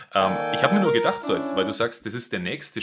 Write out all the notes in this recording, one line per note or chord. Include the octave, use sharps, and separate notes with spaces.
D#3 A#3 A4 D5 G5 G#5
A#4
C#4 D4 E4